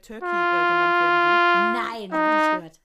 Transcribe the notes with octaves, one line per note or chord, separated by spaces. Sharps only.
F4
D#4